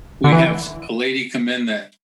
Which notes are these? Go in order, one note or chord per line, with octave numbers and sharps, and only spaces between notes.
D3
E3